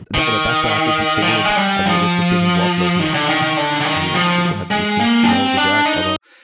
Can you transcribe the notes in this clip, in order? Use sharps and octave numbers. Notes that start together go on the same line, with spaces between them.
D#3
F3
D#3
G#3
G3
F3
D#3
D3
D#3
D#3
D3
D3
D#3
F3
G#3
A#3
D4
C4
D4
D#4